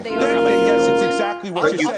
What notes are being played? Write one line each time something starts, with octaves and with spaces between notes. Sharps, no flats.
F#1 F4 A#4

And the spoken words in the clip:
deal. That's not my Yeah, deal. yes, it's exactly what you you said.